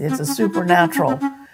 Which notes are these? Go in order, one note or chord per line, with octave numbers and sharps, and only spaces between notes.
C4
C#4
E4
E4
F4
E4
C#4
C4
C#4